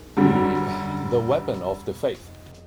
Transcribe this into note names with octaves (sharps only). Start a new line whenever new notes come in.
F#2 D3 G3 C#4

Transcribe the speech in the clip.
the the weapon of the faith，